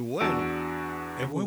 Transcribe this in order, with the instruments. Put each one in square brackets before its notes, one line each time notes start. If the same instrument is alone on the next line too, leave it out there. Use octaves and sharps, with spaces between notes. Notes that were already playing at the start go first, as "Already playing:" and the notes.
[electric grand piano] E2 D4 F#4 A5 E6 D7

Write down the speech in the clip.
bueno. ¿Es, muy,